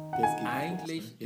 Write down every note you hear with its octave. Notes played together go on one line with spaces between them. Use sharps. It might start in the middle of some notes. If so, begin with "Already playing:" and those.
Already playing: D#3 D#4
F#5
D#4 G#5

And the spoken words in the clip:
eigentlich los, ne?